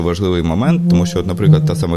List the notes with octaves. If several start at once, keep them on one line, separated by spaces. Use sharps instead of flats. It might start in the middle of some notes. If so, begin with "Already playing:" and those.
F3
F3
D#3
D#3